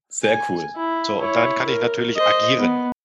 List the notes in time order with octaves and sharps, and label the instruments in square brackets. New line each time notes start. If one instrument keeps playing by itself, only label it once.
[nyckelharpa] G#5
E4
E4 C#5
A#4
C5 D#5
B3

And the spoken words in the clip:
Sehr cool. So, und dann kann ich natürlich agieren.